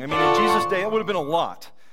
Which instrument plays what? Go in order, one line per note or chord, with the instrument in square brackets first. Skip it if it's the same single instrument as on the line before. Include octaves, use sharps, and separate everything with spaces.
[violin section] F4 A4 D5 F#5 A5 [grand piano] D6
[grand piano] C#6
C6
C#6